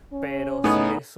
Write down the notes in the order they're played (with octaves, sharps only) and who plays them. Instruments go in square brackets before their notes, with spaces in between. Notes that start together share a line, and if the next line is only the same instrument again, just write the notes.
[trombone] C#4
[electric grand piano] A2 A3 C#5 [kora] B3 G#4 [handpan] D#4